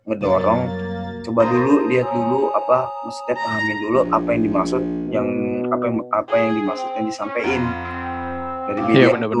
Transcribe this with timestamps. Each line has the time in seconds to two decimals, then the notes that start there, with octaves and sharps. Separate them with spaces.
0.21 C2 F#2 F#3 A#3 A6
1.40 A#4 C5 F5 A5 A#5 D#6
2.02 C#5 G#5 E6
3.37 A#5
3.95 A#1
5.06 B2
6.28 G#4
6.66 C4
7.21 C#4
7.44 F2 F4 F#5 A#5 B5
7.85 C4
8.77 B2 F5 D6
8.93 D5